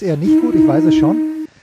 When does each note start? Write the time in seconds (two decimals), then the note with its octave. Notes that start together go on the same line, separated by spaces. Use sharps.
0.25 D#4
0.38 E4
0.53 D#4